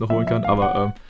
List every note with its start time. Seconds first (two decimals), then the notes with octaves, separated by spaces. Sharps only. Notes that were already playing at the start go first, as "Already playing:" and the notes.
0.10 A#2 F3 E5
0.27 E5
0.44 F5
0.62 F#5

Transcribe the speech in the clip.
noch holen kann. Aber ähm,